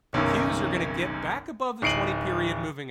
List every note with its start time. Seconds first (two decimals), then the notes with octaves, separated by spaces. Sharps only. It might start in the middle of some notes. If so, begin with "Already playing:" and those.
0.13 F#1 B1 F#2 C3 D#3
1.82 D1 D#4 C7 D7 D#7 F#7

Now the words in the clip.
the Qs are going to get back above the 20 period moving